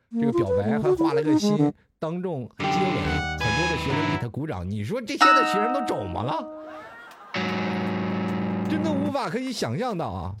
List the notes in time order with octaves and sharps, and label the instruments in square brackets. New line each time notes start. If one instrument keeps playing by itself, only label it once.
[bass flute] A#3
F4
B4
A3
F#4
E4
A#4
D#4
G#3
D3
[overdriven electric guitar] F#2 D3 [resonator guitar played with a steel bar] G3 G4
[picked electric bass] D#2 [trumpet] F#5
[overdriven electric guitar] D#3 B4 [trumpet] G#5
[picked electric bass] G#2 D4 [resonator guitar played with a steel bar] F#3 [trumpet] E4
[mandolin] D#4 F#5 A#5 E6
[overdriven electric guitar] G#2 F#3